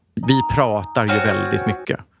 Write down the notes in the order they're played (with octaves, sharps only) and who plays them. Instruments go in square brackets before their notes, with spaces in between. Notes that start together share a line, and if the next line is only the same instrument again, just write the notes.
[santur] D#4 G#5
[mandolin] C4 C#4 F#4